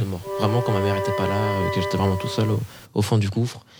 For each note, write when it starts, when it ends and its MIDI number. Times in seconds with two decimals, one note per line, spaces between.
0.23 2.55 67
0.23 2.55 74
0.23 2.55 83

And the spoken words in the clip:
le mort. Vraiment, quand ma mère était pas là, euh, que j'étais vraiment tout seul au, au fond du gouffre.